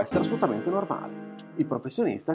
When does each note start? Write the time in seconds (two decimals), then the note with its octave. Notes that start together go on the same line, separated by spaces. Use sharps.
0.11 D#3 E3 G#3 C4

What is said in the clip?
essere assolutamente normale. Il professionista